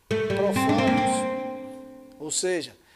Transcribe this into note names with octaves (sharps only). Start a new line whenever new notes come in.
A3
G3
C4
D4
C4
A#3
C4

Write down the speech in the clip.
profanos, ou seja,